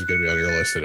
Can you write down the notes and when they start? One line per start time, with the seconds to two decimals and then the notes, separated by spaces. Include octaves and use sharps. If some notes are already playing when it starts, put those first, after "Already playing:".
Already playing: F#6
0.09 C#7
0.30 F#6
0.49 A6